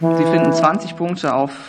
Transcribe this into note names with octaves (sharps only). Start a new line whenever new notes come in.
E3